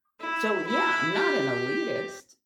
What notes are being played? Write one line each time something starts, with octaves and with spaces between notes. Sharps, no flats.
E4
E4
G4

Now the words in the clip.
So yeah, I'm not an elitist.